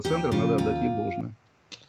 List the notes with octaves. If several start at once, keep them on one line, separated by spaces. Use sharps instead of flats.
D#2 G4
C#3 F3 F4
D#2 F4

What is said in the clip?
центра, надо отдать ей должное.